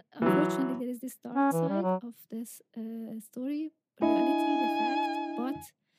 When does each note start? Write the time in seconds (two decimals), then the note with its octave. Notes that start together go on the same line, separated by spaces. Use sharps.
0.22 E3 F#3
1.35 C#4
1.52 E3
1.68 G3
1.83 F#3
4.02 D4 E4 D#5 G#5